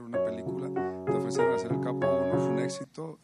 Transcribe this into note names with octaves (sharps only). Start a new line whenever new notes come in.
F#2 C#5
C#3 F#3
F#2 F#4
C#3 F#3 G#4
G#4
F#2 A#4
C#3 F#3
F#2 C#5
C#3 F#3